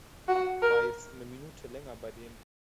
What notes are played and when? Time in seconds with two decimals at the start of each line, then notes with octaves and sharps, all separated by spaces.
0.29 F#4
0.62 A#4